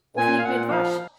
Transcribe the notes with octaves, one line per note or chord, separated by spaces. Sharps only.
A#2 G#5
F5
A#2 F#5
F3 F5